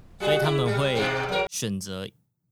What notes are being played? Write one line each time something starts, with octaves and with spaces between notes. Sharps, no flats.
G3 F#4 G#4
E4
G3 G#3
G#2 B2 C4
F#3 A#4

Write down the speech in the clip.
所以他们会选择